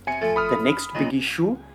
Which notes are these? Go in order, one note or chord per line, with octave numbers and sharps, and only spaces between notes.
C3 G#5 C#7
F3 A3 A4
B5 D#6 F6
A#2 D#3 F#3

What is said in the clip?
The next big issue